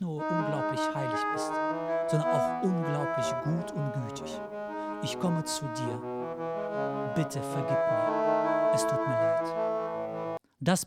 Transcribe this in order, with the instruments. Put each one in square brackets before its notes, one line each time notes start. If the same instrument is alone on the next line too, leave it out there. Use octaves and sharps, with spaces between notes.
[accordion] D#4
G#3
D#4
D#4
D#4
G#4
D#3
D#4
E3
E4
E4
B3
E3
E3
E4
E4
D#2
D#2
G#3
G#3
C#3
D#2
G#3
G#3
D#4
G#3
B2
D#4
D#4
D#4
B2
B2
E3
E3
G#3
C#3
G#3
C#3
C#3
E3
E4
D#3
A3
D#3
E4
A3
E4
E4
E3
E3
A3
E3
A2
E3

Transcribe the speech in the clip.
nur unglaublich heilig bist, sondern auch unglaublich gut und gütig. Ich komme zu dir. Bitte vergib mir. Es tut mir leid. Das